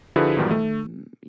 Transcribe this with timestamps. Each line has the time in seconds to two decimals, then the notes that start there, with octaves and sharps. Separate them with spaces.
0.16 D3 F3 E4 F#4 G#4 B4
0.37 G#2 B2 D#3 F3 G3
0.51 A3